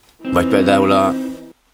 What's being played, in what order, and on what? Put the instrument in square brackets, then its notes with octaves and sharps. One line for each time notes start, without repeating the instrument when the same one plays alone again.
[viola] E3 D#4 [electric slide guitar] C4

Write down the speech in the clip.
Vagy például a,